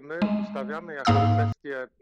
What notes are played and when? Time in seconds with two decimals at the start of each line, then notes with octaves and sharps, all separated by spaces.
0.22 G#3
1.05 G#2 A#3 F5 D#6 E6